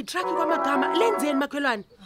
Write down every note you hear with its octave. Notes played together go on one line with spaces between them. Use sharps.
F#3 B4 C#5
D5
C#4 E4 E5
G5
F#3 F#5
F#5
C#4 E4 E5
C#5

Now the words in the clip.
itruck kwamagama? Lenzeni makhelwane?